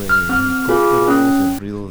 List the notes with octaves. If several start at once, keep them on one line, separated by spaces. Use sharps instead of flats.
F6
C4 F6
F4 G#4
C#4